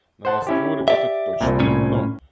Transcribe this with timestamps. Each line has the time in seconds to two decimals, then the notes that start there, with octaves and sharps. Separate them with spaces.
0.25 C5 F#5 A5
0.47 C#4 E4 G4
0.88 G4 D5 E5
1.41 C2 A#2
1.60 A2 C#4